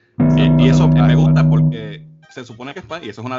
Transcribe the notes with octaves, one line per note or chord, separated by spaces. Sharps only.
D#3 B3